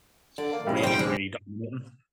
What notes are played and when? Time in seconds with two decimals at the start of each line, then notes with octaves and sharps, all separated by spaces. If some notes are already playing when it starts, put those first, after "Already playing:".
0.38 D3 D5
0.52 A#3
0.67 B1 C#3 G3
0.83 C4 C5 G5
0.99 G#3 D4